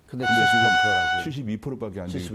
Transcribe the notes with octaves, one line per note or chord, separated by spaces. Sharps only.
F#5